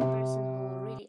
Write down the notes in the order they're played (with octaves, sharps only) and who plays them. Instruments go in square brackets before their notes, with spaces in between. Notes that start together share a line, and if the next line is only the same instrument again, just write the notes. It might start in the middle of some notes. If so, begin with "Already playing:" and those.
Already playing: [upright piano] C3